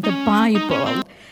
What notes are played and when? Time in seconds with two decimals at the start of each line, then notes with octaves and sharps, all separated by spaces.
0.04 D#4
0.09 C#4
0.55 D#4
0.71 C#4
0.86 C4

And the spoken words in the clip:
the Bible.